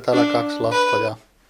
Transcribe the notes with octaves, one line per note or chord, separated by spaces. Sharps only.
D4
B4